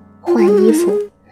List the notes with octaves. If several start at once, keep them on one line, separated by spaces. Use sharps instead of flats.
F4
F4
G#4
F#4
D#4
F4
G#4